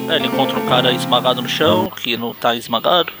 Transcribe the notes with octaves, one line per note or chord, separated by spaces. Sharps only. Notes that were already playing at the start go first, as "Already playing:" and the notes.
Already playing: C3 F#3 A3 C4
A#3
A3 C4
A#3
A3
C#3 F3 A#3 C4
A2 A3 D#4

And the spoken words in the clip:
É, ele encontra um cara esmagado no chão, que não tá esmagado.